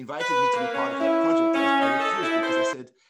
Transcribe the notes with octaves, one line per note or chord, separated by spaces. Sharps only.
B4
A#3
C#4
E4
C#4
D#4
A4
E4
C5